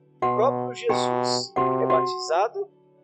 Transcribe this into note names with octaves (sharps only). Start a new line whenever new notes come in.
B2 F#4 F#5
B2 G4 G5
C3 F#4 F#5
F#4 F#5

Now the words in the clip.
próprio Jesus é batizado